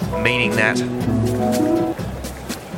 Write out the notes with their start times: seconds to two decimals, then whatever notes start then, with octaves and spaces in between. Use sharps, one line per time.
0.12 B4 E5 B5
0.43 G#3
0.53 B2
0.64 B2
0.74 B2
1.07 A2
1.23 B2
1.38 A3 F#4 B4 D#5 F#5
1.48 B3
1.59 D#4
1.70 E4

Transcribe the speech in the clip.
meaning that